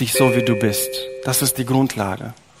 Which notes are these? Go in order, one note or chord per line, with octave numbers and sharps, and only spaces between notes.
G4 C5 A6 A#6 D7 D#7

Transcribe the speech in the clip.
dich so, wie du bist. Das ist die Grundlage.